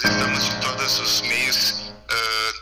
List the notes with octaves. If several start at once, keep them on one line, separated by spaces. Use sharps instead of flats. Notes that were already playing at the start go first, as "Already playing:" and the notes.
A#1 G#2 G6 C#7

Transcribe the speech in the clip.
estamos de todos os meios uh,